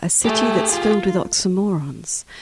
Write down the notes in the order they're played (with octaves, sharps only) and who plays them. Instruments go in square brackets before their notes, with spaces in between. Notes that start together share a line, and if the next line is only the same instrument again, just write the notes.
[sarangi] A3 [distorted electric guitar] G4 G#4
[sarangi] F4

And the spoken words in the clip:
a city that's filled with oxymorons.